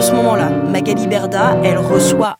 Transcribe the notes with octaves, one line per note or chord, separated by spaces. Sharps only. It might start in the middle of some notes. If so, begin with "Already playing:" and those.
Already playing: A#2 F#3 D5
D5
F#2 D3 F#3
A#2 F#3
E2 B2 F#3 D5
C#5
F#2 D3 F#3 C5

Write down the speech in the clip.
ce moment-là, Magali Berda, elle reçoit